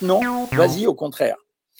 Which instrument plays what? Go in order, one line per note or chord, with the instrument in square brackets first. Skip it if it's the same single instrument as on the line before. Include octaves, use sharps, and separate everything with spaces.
[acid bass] B3
C3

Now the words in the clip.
Non, vas-y, au contraire.